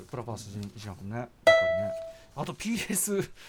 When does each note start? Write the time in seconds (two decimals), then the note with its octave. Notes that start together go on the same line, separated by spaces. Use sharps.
1.47 E5